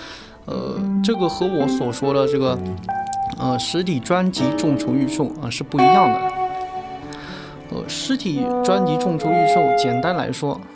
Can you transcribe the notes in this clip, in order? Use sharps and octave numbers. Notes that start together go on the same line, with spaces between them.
G3
G5
G4
C4
D4
A4
F#2
G5
D#4 E4 G#4 D5
F#4
B3
G#4 F5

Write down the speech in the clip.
呃，这个和我所说的这个呃实体专辑众筹预售啊是不一样的。呃，实体专辑众筹预售，简单来说。